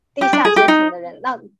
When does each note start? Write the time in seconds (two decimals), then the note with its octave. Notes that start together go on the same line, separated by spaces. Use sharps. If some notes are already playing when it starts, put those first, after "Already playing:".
0.21 G4
0.33 D4
0.45 G#4
0.56 G4
0.68 D#4